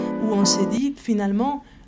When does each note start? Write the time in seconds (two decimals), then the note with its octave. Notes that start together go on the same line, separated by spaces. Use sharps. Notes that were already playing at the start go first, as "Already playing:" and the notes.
Already playing: F3 G#3 B3 D4 B4 D5
0.42 F3 G#3 B3 D4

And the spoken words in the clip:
où on s'est dit finalement